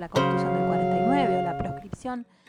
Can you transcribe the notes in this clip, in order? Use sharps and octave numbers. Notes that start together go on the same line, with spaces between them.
C#3 F#3 C5 F5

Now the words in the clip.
la Constitución del 49 o la proscripción